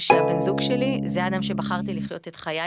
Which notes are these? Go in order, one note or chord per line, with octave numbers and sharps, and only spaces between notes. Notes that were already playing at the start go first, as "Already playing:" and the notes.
C#2 A4 B4 G#5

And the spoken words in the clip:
שהבן זוג שלי, זה האדם שבחרתי לחיות את חיי